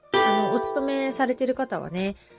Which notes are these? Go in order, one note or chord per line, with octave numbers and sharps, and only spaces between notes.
E4 G4 A4 B4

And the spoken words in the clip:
あの、お勤めされてる方はね、